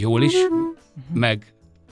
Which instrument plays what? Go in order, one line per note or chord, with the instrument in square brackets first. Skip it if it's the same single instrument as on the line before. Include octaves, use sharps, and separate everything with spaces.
[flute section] E4
F#4
E4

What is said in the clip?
jól is, uh-huh. meg,